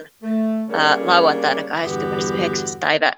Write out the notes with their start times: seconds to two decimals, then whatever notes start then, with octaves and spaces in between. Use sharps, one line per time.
0.22 A3
0.68 C#3 G3 A#3 D4 C#5
1.82 E2 G2 D3 B3 F#4 G4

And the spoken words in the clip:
ö, lauantaina 29. päivä